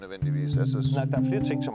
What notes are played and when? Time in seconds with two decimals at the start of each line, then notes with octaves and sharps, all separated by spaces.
0.22 D3
0.53 C3
0.85 D3
1.17 C4
1.41 D4